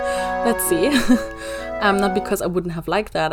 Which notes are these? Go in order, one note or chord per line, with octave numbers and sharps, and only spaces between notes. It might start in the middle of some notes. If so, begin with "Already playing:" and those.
Already playing: B3 C#5
F#3
A2
A2
B3 E5
F#5
F#3